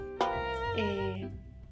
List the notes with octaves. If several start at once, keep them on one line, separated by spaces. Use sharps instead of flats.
F3 G4 A#4 B4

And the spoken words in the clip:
Eh,